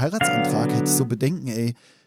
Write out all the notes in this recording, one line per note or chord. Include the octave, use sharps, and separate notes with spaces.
D3 F#3 B3 F5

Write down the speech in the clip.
Heiratsantrag hätte ich so Bedenken, ey,